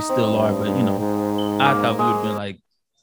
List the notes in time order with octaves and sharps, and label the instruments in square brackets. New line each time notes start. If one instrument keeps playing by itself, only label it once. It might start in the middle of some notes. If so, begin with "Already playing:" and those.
Already playing: [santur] D#4
C4
[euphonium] G2
G2
G#2
[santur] A#3
G#3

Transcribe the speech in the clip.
still are, but you know, I thought we would have been like